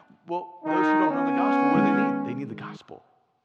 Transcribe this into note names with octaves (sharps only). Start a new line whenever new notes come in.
D#3 D#4
B3 C#4
D#3 G#3